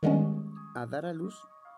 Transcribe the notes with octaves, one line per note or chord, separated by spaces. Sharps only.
D#3 G3 G#3 B3 C#4